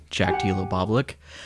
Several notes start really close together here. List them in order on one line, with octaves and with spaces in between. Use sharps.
G#5 G4 F#5